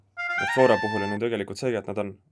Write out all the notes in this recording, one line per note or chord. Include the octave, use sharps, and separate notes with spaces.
F5
F5
G5
A#5
A5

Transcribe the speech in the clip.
et Flora puhul on ju tegelikult see, et nad on